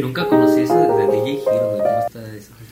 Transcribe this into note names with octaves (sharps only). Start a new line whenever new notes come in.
G#4
D#4 G4
F4 G#4
G4 A#4
G#4 C5
C5 D#5
D#5
D5 F5